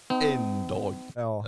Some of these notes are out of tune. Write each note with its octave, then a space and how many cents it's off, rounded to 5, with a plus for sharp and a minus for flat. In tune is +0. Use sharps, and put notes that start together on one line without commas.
C4 -45 D#4 +0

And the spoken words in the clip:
en dag? Ja.